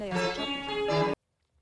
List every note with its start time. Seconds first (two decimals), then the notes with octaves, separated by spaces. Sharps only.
0.11 F3 A4
0.37 C#4
0.68 G#4
0.88 D#3 E4 D5
1.00 F#2